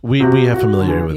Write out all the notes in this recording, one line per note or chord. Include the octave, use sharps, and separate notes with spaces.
C3 F#4
F#4
D3
E3